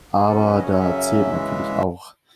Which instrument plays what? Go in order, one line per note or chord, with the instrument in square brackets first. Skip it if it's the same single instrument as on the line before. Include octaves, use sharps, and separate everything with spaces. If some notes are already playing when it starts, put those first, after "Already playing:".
[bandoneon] G#4
F#2 C#3 F#3 C#4 A4
B4
D#5
C#5
E5
C#3 E3 G#3